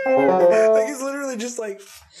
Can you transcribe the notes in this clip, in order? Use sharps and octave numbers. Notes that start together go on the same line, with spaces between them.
C4
C#3
F#3
F3
A3